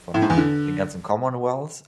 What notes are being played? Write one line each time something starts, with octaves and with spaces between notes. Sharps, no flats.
A2
G#2
E2
D3